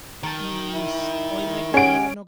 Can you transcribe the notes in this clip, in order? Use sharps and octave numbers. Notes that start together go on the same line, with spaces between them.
D#3 A#4 A5
E4
C#4 G4 G#4 F#5 G#5 D7